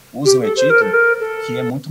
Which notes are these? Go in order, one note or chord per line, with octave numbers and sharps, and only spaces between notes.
G4
A4
C5
A#4
A4
A#4
A4